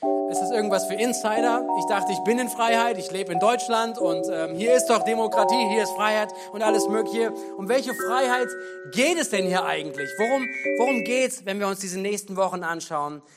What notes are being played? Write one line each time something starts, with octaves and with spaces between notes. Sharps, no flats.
D4 G4 C#5 E5 G5
F#5
E5
F#5
D4 F#4 B4 D5 E5 G5
F#5 A#5
F#5
G4 C#5
F#5
E4 G4 C#5
E5
F#5
F#4 C#5 G5 A#5
F#5 A#5
E4 G4 C#5 G5 B5
A#6
F#4 C#5 E6 G6
F#6 A#6
G4 C#5
G6 B6
A#6 C#7
B6 D7
C#7
D4 G4 C#5 B6 D7
C#7 E7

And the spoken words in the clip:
Ist das irgendwas für Insider? Ich dachte, ich bin in Freiheit, ich lebe in Deutschland und ähm, hier ist doch Demokratie, hier ist Freiheit und alles Mögliche. Um welche Freiheit geht es denn hier eigentlich? Worum, worum geht's, wenn wir uns diese nächsten Wochen anschauen?